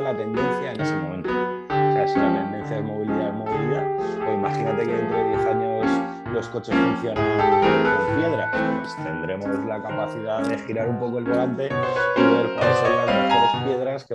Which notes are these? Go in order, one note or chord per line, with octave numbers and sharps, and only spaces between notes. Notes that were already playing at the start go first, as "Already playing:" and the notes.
Already playing: G#4
F#3 B3
D#3
F#3 B3
D3 G4
F3 G#3 C#4
D3
F3 G#3 C#4
A4
D3 G#4
G#4
G4
F3 A3 G#4
G#4
G4 A4
D3 G4 A4
G#4 A#4
F3 A3 G#4
G4 A4
A#2 G4
F3 A#3 C#4
A#2
F3 A#3 C#4
A2 G#4
G4 A4
A4
E3 A3 C4 G#4 A#4
A4 B4
A2
E3 A3 C4
D#3
G#3 C#4
D#3 A#4 C5
G#3 C#4
B2
F#3 A3 C#4
B2 C#5
C5
B4 C#5
F#3 A3 C#4 A#4 C5
D#5
B2 C5 D5
C#5 D#5
G3 C4 D#5 F5
G#5 A#5
B2